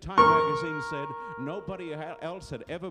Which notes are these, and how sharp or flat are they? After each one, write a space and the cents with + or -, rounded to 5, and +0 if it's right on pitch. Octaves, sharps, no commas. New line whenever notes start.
A#4 +0 C#6 -25